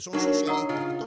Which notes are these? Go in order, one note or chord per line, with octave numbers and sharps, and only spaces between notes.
F#3 A#3 D4 D#4 F#5
A#4 D#5 F#5 A#5
C#3 F4